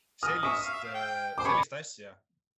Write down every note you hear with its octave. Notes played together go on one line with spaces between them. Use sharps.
D#5 D#6 F6
E5 C#6 D#6
F5
E5
F5
G5
C5 D6
C#5 B5 C#6